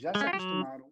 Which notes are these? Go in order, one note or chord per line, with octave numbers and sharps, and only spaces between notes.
G#3
C#4
F4
G4
F#3